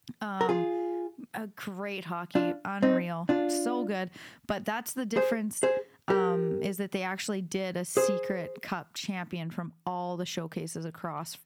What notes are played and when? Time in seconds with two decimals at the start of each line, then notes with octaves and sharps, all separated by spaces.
0.41 A#4
0.49 F4 G#4
2.35 D4 F4
2.83 C4 D#4
3.29 D4 F4
5.16 G#4 C5
5.63 G#4 C5
6.10 G4 A#4
7.97 G#4 C5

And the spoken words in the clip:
Um, a great hockey, unreal, so good. But that's the difference. Um, is that they actually did a secret cup champion from all the showcases across